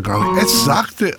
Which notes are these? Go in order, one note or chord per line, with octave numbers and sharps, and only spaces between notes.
C6
F#3 A#5 C#6
A#3
A#2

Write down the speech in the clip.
gar nicht. Es sagte